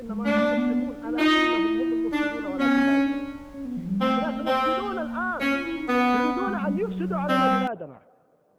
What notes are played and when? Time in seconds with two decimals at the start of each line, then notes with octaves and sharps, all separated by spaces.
0.09 G#3
0.25 A3 D4
0.40 A#3
0.56 B3
0.72 B3
0.83 C#4
0.95 D4
1.06 D#4
1.19 D#4 F4
1.30 F4
1.42 F4
1.54 E4
2.12 D4 D#4
2.28 D4
2.44 C#4
2.59 B3 C#4
2.83 D4
3.06 D4
3.54 C#4
3.65 B3
3.77 F3
3.88 G3
4.00 A3 C4
4.24 A#3
4.47 C4
5.41 B3 C#4
5.53 F4
5.64 E4
5.76 D#4
5.87 B3 C#4
6.35 C4
6.47 G#3
6.58 G3
6.71 F#3
6.82 F#3
7.29 F#3 C4
7.45 G3